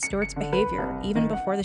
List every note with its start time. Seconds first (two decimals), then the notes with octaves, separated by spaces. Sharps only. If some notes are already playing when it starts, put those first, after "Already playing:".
0.03 C#7
0.22 C#7
0.36 D3
0.53 B4
0.78 C2
1.15 D#3
1.33 F#5